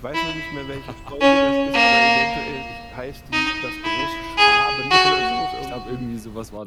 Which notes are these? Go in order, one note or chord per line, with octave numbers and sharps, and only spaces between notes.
E4
C#4
A#3
D#4
E4
G#4
F#4